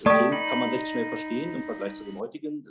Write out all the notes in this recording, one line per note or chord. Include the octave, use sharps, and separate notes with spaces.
A3 G4 D5 C#6 D#6
D#4 B5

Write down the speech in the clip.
System kann man recht schnell verstehen im Vergleich zu dem heutigen